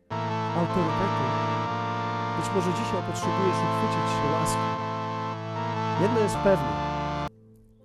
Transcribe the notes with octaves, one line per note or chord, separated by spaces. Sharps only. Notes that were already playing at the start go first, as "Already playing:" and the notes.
A2 E3 A#3
A3
A#3
A3 C4
A#3 D4
A2 F3
A2 E3 A3 C4
A2 E3
A#3
A3
A#3
A3
D2 D3 F3